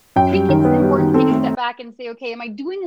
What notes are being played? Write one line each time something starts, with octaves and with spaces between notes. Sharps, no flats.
F#2 G5
G3
D#3
B3
G3
D#3
C4 A4
A3